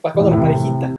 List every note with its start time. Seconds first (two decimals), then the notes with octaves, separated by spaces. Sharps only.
0.14 E2
0.20 A2
0.26 E2
0.31 A2
0.37 C3